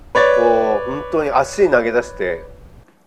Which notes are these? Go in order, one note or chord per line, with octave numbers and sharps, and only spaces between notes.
B4 C#5 D5 A6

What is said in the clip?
こう本当に足投げ出して